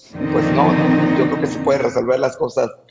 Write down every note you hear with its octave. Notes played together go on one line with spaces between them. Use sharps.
F2 A#2 D3 D#3 C4 D#4